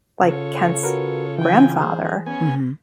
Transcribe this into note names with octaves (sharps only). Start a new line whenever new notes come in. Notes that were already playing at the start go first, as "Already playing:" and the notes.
C#3 F4 A4 C#5
F#4 A#4 B4
E3 G5 G#5
G#4 C5
B3 C#4 C#5 G#5